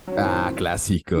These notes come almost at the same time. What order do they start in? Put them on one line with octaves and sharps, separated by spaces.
F#3 C#4 D#3 A2 C4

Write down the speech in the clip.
Ah, clásico.